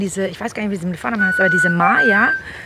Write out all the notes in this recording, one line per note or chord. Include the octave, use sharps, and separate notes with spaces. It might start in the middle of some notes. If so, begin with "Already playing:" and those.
F#6
G5
G6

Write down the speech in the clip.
diese, ich weiß gar nicht, wie sie mit Vornamen heißt, aber diese Maya,